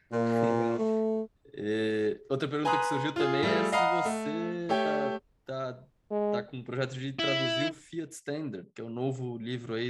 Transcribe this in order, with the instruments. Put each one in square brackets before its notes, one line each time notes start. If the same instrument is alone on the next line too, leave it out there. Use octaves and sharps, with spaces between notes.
[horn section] A#2
A3
[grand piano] B4 G#5 A#5 C6 D#6 F#6
F4 G#4
G3 A3 F4 G#4 A4
D#5 F5 F#5 A#5 B5
A3
A3 G4 C#5 G5
[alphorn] G#3
[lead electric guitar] E4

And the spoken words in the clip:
Legal. é, outra pergunta que surgiu também é se você tá, tá, tá com um projeto de traduzir o Fiat Standard, que é o novo livro aí